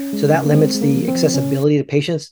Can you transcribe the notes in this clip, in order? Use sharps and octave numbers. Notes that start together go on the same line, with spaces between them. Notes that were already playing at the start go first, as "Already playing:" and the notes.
Already playing: C#4
G#3
C#3
A#3
G#3 C4
G#3
A#3
F3
C4
F3
C#3 C#4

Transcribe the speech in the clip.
So that limits the accessibility to patients.